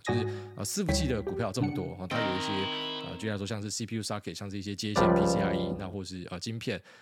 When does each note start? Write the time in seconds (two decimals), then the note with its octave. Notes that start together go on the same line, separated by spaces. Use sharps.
0.06 G#2 F#4 D5 G#5 D#6 A#6
0.89 D2 G3 E4 C#5 G5 B6
1.27 G4
1.61 C#3 D4 F#5 C#7
2.11 D#3 C4 E4 A#4 G5
4.96 C#2 F3 G3 B4 D5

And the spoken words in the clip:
就是啊，伺服器的股票这么多，它有一些 呃，就像说像是 CPU socket，像是一些接线 PCIe，那或是呃晶片，